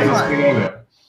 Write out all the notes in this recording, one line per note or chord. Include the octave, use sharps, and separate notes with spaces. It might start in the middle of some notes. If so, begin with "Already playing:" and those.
D#3 F3 G#3 G#4 C#5 E5